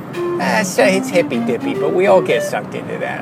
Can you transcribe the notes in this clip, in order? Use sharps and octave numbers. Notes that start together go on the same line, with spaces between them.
F4
F#3
C4
C4
D4
A#3
C#4
G4
F#4
D5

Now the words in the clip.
Uh, so it's hippy dippy, but we all get sucked into that.